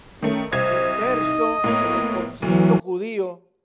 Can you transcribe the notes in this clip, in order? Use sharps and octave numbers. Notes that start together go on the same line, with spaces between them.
D#3 A3 C#4
C2 C5 D#5 G#6
D#4
A2 A#3 B3 C#5
D2 E3 F#3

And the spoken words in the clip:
inmerso en el concilio judío